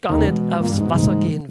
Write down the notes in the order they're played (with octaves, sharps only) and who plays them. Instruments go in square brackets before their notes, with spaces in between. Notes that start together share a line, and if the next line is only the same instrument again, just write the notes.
[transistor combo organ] D#2 D#3
C#3
[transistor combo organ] B2 [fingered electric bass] E3 G#3 B3
[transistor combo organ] A#2
G2
G#2
B2
[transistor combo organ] G#2 [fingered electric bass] C#3 E3 G3 A#3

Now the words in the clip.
gar nicht aufs Wasser gehen